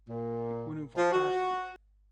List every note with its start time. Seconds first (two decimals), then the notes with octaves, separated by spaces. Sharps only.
0.08 A#2
0.97 F3
1.12 F#4